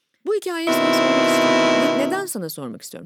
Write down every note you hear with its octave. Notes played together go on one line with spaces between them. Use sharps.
B2 D#3 C4 E4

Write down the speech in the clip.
Bu hikayeyi sana sormak istiyorum. neden sana sormak istiyorum?